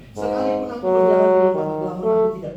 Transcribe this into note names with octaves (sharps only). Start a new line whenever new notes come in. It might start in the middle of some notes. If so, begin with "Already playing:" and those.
G#2
F#3
D#3
A3